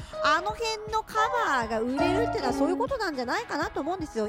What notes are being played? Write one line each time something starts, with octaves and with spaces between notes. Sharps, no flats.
D#5
D5 G5 B5 C6
A1 D4 E5 F5 A#5 F6
C#4 G4 A4
C#4